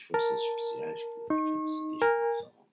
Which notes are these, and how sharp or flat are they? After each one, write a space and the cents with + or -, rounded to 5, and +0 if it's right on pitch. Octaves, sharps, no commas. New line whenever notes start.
A#4 +0 A5 +0
D#4 +0 C#6 -40
A#4 +0 G#5 -30